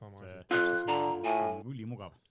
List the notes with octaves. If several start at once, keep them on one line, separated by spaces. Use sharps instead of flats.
F2 F4 F#6
D3 A#5
A2 G#5